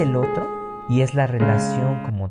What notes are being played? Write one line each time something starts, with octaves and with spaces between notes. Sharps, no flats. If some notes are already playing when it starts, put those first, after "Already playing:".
Already playing: A#2 G#3 G#4
G#4
C#3 G#3